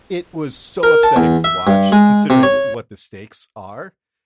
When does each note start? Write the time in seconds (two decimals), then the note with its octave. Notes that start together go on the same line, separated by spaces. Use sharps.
0.83 A#4
1.03 A5
1.16 E2
1.44 E5
1.67 G2
1.92 G#3
2.30 C3
2.43 C#5